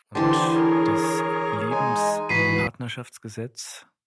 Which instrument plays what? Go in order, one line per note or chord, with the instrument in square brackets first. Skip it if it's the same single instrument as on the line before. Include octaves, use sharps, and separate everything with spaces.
[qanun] D3 E3 [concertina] G4 A5 C6 [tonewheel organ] C5
[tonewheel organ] G#4 C#5 [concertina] A#4
[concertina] G#3 D#4 G#5
[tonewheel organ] G#2 E3 [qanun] F#4 [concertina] B5 [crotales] B6 C7 D#7